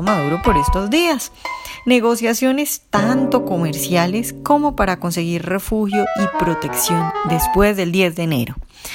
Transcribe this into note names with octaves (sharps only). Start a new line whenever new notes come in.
G4
B3
C6
C#3 G3 A#3 B3 D4
F#5
E5
C#5
D#4
A#4
B2
A4
G4
G#4
B3
A5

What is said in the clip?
Maduro por estos días. Negociaciones tanto comerciales como para conseguir refugio y protección después del 10 de enero.